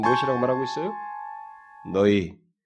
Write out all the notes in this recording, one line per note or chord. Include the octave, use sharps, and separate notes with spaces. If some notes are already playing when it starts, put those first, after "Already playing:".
G#5 A5 C6 C#6 G6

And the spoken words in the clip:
무엇이라고 말하고 있어요? 너희